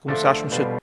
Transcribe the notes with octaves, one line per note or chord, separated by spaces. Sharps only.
D3 F3 A3 D4 A4 A5
B2 G3 D4 F4